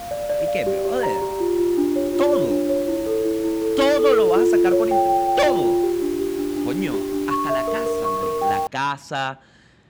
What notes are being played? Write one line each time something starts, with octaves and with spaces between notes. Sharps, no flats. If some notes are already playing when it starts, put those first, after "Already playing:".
Already playing: F5
D5
D5
F5
G4
G4
A#5
G4
F4
F4
D4
C#5
F4
C#5
D4
C#5
E4
A4
E4
E4
A4
E4
A4
A4
F4
F4
C#5
G5
G5
G5
F4
F4
G4
D4
G4
D4
D4
D4
G4
D4
C#6
E5
A#4
A#4
C#6
A#4
G5